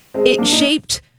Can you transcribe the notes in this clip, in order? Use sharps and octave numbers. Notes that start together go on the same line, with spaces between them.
G#3 C4
A#3 D4
D#4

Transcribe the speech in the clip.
It shaped